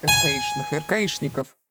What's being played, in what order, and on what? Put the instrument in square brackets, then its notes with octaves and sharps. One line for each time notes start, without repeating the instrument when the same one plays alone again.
[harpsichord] G#5